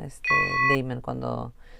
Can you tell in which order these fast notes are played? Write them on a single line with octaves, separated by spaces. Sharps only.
D#7 B6 C#6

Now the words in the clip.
Este Damon cuando